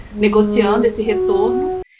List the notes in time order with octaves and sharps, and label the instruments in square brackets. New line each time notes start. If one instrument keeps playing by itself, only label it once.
[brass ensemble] G#3
F#4